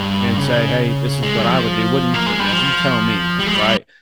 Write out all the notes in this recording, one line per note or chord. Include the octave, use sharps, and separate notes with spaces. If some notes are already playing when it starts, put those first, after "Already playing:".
Already playing: G2
C#3
G#3
G3
F3
A#3
G#3
G3
F3
G3
G#3
G3